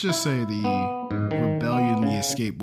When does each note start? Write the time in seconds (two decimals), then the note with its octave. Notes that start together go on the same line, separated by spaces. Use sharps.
0.09 E4
0.64 B3
1.11 G#2
1.31 D#3
1.72 B3
2.02 C#3